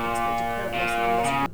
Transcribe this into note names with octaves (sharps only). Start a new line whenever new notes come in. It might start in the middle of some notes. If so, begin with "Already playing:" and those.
Already playing: A#2
A#2
C#3